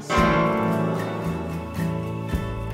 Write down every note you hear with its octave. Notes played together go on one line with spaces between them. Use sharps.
F#3 G3 A#3 G4 C5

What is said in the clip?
Sé.